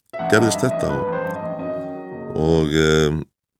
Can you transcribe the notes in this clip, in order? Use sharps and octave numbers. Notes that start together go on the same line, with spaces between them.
E5
A1 F#5
G2 D#5
G2 E5
A1 D#5
G2 B4
A1
C5
G2
D#5
A1
F#2 D#5
D#3
F#3
F#1
F#1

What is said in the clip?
gerðist þetta og, og um,